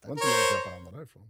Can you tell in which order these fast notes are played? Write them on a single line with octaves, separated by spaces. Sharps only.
A#4 C#5 C5